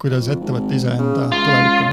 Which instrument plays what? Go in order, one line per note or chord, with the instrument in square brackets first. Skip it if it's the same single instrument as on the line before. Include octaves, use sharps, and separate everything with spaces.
[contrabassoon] F2
G#1
C#3
[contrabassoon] C#2 [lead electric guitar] F4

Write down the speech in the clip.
kuidas ettevõte iseenda tulevikku